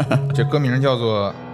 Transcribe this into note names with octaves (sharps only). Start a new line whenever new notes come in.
C#3
D3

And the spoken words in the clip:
这歌名叫做